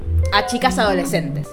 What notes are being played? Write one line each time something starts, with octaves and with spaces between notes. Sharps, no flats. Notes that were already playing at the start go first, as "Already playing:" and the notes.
E2
C5
F#5
F#3
C#4
E3
D3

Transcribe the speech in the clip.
a chicas adolescentes.